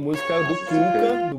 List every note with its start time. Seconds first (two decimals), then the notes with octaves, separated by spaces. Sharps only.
0.13 C#5
0.67 F4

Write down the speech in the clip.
música do Cuca, do